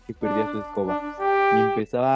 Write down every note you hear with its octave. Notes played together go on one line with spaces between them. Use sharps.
D4
D4
G4